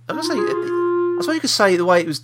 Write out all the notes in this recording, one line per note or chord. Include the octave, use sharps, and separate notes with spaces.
D#4
F4
G#4
F4